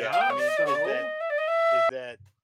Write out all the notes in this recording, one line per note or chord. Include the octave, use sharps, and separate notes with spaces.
F5
G5
C#5
D5
D#5
D5
C#5
D5
D#5
E5
D5
D#5
E5